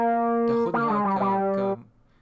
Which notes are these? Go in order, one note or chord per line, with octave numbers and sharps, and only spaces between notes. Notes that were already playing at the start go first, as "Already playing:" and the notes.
Already playing: A#3
A#3
G#3
G3
G3